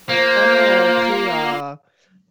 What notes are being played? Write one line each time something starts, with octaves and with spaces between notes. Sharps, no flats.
A#3 F4 C5